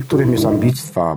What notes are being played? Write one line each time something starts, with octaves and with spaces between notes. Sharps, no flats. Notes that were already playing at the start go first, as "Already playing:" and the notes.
A#1 F#4
E4
G#2 D#3 E4
D#4